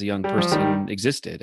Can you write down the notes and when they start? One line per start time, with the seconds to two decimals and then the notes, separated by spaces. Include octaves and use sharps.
0.24 G3
0.38 F3
0.52 D#3 G3